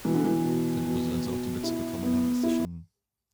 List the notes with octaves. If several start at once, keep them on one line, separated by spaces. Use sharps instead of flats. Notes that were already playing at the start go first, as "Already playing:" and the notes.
B2 E3
D3
E3
B2
B2
B2
E4
B3
E4